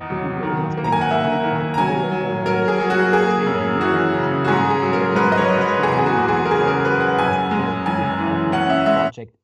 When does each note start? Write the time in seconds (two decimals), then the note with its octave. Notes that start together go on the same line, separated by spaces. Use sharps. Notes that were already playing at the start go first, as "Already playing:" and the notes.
Already playing: E2 D#3 B3 D#5
0.10 F#3
0.43 D#3
0.77 A#3
0.84 A#5
0.92 G#5
1.01 F#5
1.11 A#3 E5
1.44 D#3
1.74 A#5
1.78 F#3 G#5
2.12 F#3
2.46 F#3 A#4
2.68 G#4
2.80 F#3
2.90 F#4
3.13 A#3 G#4
3.46 F#2
3.80 E3 F#4
4.14 C#3
4.45 F#4
4.48 G#2 G#4
4.70 G#4
4.82 F#3
4.93 A#4
5.15 G#2 B4
5.32 D#5
5.37 C#5
5.49 F#3
5.61 B4
5.82 E2 G#4
5.99 G#4
6.06 F#4
6.17 E2
6.28 G#4
6.45 A#4
6.51 C#3 G#4
6.67 A#4
6.85 F#3 B4
7.01 F#5
7.19 F#2 G#5
7.51 G#3
7.86 F#2 G#5
8.19 E3
8.52 C#4 F#5
8.70 E5
8.86 G#3 E5